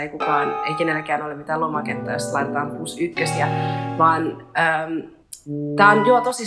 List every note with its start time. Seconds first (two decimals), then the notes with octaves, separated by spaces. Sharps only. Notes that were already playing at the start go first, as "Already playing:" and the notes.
0.20 A4 G5 G#5 D#6
1.51 B3
1.73 C3 A3 G4
1.88 A#2 B4
2.05 D5
2.39 A#3 B3 D4 F#4 G#4
3.17 A#2 D#3 C#4 F#4
5.47 D3
5.82 B5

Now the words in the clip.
ei kukaan, ei kenelläkään ole mitään lomaketta, jos laitetaan plus ykkösiä, vaan ähm, Tämä on jo tosi